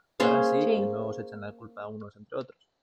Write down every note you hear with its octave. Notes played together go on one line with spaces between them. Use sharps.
A#3 C#4 G#4 C5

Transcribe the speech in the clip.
Para así Sí. que no os echen la culpa a unos entre otros.